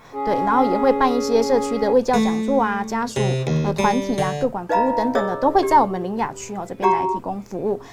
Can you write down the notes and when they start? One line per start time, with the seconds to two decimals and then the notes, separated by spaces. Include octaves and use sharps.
0.13 C#4 G#4
2.14 A3
3.16 C3
3.47 D#2
3.79 G3
4.18 D3
4.69 D#4 B4 D#5 F5 A#5 B5
5.15 G#4 C#5 D#5 E6
5.63 G4
6.82 F#4 G4 F#5 A#5 C#6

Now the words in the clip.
对，然后也会办一些社区的卫教讲座啊，家属呃团体啊、各管服务等等的，都会在我们林雅区哦这边来提供服务。